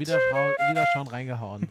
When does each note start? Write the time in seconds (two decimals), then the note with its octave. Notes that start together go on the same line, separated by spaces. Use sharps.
0.11 C5
0.34 C#5
0.58 F5
0.75 F5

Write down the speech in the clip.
wieder, wieder schauen reingehauen.